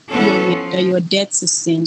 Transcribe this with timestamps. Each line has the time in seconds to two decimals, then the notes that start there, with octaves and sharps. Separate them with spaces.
0.10 E3 B3 C#4 A4
0.45 F3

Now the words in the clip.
your reality that you're dead to sin.